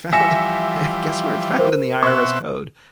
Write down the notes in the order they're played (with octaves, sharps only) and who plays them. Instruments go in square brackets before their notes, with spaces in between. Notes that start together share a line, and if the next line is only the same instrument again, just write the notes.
[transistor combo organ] E3 F3 G3 [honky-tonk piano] E5 C#7 [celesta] G#5 A#6 E7
[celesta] A#4 C5
[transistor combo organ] B2 C4 E5 [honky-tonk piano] C#6 F#6